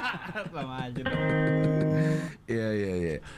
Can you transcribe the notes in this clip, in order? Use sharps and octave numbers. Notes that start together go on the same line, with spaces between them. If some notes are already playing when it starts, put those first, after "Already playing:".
D#3 C4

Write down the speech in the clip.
Sama aja dong. Iya iya iya.